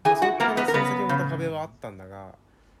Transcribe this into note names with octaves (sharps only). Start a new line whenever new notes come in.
E3 G#4 G#5
F#4 F#5
A#3 B3 A#4
B3 B4
A#4
C#3 B3 B4
C#3